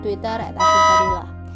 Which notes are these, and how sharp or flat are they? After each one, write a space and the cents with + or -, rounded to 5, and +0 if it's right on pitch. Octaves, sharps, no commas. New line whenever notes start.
D#5 +40 B5 +0